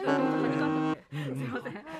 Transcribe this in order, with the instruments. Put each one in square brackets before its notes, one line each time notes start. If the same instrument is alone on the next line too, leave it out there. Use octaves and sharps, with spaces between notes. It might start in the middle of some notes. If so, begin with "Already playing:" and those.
[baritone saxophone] D3 [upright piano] C#4
[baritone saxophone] D#3 [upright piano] C4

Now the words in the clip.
ちょっとはにかんじゃって、すいません。